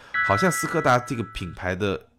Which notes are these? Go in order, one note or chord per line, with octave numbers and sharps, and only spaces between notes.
E6 F#6 G#6 B6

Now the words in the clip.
好像斯柯达这个品牌的。